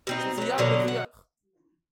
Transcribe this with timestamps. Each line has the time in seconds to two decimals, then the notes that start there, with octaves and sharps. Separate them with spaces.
0.07 B2 C4 D#4
0.38 F#3 B3
0.58 B2 D3 F#3
0.88 F#5